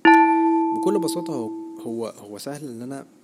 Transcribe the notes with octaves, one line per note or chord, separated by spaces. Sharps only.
E4 A5